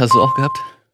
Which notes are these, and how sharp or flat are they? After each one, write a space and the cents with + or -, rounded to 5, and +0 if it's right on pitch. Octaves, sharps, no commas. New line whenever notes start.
C6 +5